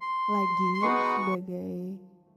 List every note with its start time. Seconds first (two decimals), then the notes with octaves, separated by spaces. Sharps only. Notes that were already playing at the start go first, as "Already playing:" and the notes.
Already playing: C6
0.74 C6
0.82 G#3 B3 D#4 F#4 C#6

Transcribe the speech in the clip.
lagi sebagai